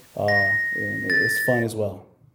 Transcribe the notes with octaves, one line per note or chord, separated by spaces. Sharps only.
A#6
A6